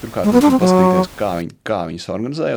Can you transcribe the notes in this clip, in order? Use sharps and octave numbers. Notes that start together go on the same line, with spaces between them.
G#3
B3
D4
C4
F#3